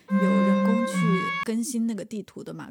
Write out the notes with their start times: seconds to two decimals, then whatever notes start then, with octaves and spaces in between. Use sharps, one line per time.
0.10 G3 C5
0.20 F#3
0.28 G3
0.93 F#3 C#5
1.01 E3
1.07 F3